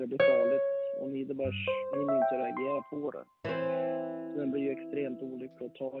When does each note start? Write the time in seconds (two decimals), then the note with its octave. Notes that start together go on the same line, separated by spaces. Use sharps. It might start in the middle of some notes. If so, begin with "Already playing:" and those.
0.20 C#5
1.45 G2
1.68 C5
1.93 C#5
2.09 E5
2.22 G5
2.57 C6
3.45 E3 C4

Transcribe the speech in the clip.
det blir farligt. Och Niederbers hinner inte reagera på det. Så den blir ju extremt olycklig och tar